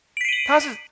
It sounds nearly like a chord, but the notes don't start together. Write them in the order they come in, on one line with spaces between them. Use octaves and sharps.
D7 B6 C7 D#7 F#7